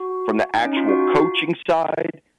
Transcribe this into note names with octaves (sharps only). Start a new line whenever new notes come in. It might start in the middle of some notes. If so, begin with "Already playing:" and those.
Already playing: F#4
D#4
C#4
D#4
F4
F#4